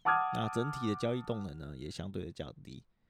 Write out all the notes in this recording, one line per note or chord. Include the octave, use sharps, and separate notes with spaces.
F#5 A5 D6 D#6 F6 G#6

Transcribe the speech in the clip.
那整体的交易动能呢，也相对的较低。